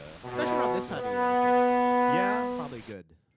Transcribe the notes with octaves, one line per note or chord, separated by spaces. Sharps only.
B2
B3